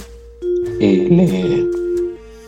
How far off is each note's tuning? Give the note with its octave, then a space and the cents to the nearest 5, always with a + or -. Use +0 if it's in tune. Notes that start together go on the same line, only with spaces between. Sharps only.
F4 +25
F4 +5